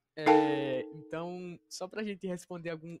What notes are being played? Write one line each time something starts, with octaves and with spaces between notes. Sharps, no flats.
D#4 A4 A#4 F5 G5 A5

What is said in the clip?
é, então, só pra gente responder algum.